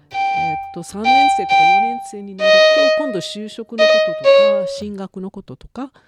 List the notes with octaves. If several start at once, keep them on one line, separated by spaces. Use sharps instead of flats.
G5
G5
G5
D#5
D#5
C#5